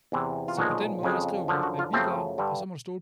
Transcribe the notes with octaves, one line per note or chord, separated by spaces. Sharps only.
E2 C3 E3
F4
B1 A#2 F3 G#3 F#4
F2 C#3 F3 G#3
F#2 D3 F3
F#4
F4
F#2 C#3 F3 A3 C4
G2 D3 G3